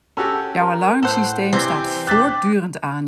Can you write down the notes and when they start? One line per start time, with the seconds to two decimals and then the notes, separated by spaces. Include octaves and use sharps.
0.17 C#4 F#4 G4 A4
0.61 A#4
1.03 A2 A4 C5 F#5
1.53 C3 E3 G3 C4
2.07 D4 G4 F#6 A6 B6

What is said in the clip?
Jouw alarmsysteem staat voortdurend aan.